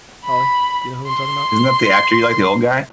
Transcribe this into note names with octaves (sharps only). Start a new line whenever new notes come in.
B5
C6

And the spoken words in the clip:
Holly? Do you know who I'm talking about? isn't that the actor you like, the old guy?